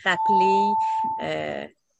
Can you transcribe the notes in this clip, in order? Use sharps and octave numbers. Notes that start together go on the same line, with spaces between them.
A5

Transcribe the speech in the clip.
rappeler, euh,